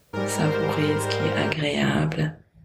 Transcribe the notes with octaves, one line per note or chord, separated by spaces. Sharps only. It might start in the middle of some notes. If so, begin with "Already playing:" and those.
G#2 G3 A#4
C5
C5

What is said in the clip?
Savourer ce qui est agréable